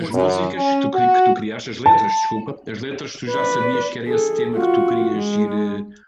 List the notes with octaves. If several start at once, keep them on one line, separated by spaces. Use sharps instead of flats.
F#2
C#4
F#4
A5
B4 D5
G#4 A4
F4 F#4
G#3